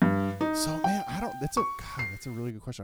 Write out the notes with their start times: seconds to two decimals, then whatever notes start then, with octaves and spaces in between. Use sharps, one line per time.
0.02 G2
0.41 D#4
0.84 G5
1.57 C#6
1.99 C7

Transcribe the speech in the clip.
right. So man, I don't. That's a God. That's a really good question.